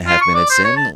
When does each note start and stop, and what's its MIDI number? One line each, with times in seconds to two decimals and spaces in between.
0.07 0.17 65
0.22 0.32 85
0.35 0.50 74
0.50 0.63 72
0.65 0.75 73
0.77 0.86 81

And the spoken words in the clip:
a half minutes in,